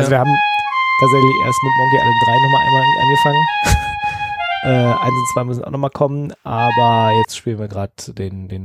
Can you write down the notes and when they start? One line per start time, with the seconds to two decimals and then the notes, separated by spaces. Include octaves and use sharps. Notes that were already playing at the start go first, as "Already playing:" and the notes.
0.23 G#5
0.66 C#6
0.71 C6
1.63 A#5
3.47 G#5
4.39 F5
4.50 G5
4.62 F5
4.73 G5
4.84 C6
6.57 G#5
6.69 A#5